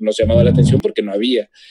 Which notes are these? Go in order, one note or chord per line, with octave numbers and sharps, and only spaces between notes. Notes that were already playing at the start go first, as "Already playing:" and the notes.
F1
G2 C#3 G3
D3 D#3 A3 B3
G#2 B2 G#3 C4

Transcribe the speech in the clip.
nos llamaba la atención porque no había.